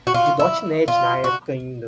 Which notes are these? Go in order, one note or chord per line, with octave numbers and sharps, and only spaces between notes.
F#4
F4
E4
F4
F#4